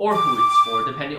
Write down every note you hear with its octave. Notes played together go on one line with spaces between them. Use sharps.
D6